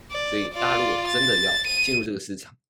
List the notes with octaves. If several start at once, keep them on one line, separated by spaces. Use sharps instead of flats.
D5
F4 D5
A6
D#7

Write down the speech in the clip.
所以大家如果真的要进入这个市场，